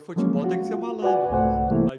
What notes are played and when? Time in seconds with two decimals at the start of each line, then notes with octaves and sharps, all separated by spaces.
0.16 F3 F#3 G#3 A#3 C#4
0.44 F4 F#4
1.02 F#4 B4 D5 F#5 G#5
1.30 C2 G#2 C3 A3 C5 F#5
1.70 C3 E3 G3 A3 A#3 E4